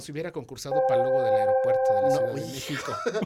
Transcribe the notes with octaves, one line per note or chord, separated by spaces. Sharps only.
C5 G5